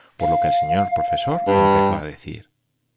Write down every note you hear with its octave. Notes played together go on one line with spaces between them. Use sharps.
F5
G2